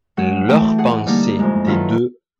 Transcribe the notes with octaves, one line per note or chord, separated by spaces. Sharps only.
F#3 G#3 F#5
E3 A3 G5
G#4 F#5
D3 G3 A#3 D#4
F2 A2 G#3
D#3 F#3 E4 F4 A4 B4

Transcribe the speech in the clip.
leur pensée des deux